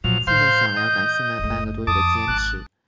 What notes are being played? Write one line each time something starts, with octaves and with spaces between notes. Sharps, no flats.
A#2 F3 F#3 F7
A2 E3 C5 F5 C6 G6
D#5
F#1 A3
F2 A5 D6 D#6
G#1 F#6